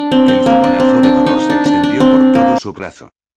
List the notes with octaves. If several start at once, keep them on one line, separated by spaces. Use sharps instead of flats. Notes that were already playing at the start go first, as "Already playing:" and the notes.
Already playing: D4
C4
C4
A#3
D4
C4
D4
D#4
D4
D4
D4
C4
A#3